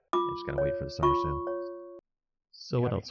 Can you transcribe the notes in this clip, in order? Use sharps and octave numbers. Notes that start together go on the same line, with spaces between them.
F4 D6
C#5
F4 C#6
C#5